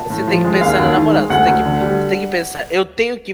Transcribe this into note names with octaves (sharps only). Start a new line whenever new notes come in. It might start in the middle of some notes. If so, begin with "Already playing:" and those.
Already playing: A5
A2
F3
G#3
D#2 F5
D#2
D#3
G#3
D2 F#5
D2
D3
G3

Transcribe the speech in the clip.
pensar, você tem que pensar na namorada. Você tem que, tem que pensar. Eu tenho que.